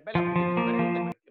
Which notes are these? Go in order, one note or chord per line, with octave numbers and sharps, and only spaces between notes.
F3
F3
A#3
F3